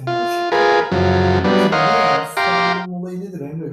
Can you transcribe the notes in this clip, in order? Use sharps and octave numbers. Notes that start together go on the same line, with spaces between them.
F4
F4 G#4 A#4 B4
F#2 C#3 F3 F#3
F#3 G3 B3 D4
A#4 C#5 D#5 F5 F#5 C6
G4 F5 A#5 C6 D6